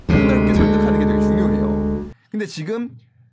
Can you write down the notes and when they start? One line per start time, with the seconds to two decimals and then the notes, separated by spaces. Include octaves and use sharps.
0.09 D2 C3 G#3
0.55 D2